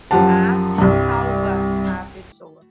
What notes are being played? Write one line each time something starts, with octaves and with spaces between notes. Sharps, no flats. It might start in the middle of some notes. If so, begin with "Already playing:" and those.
F#2 F3 G4 F#5 A5
C2 G2